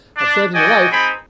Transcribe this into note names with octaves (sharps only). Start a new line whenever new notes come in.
D4
F#4 D5 D#5 G5 G#5
C4 D#4 G#4 G5 B5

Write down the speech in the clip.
of saving your life